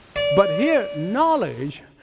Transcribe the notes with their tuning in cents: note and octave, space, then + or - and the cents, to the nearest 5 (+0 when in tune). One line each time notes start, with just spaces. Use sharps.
D5 -25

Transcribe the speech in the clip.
but here, knowledge